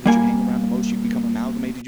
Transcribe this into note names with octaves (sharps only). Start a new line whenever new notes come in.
G3 A#3 G#5